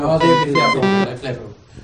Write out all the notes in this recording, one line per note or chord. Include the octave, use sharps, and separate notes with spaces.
B4
C6
G3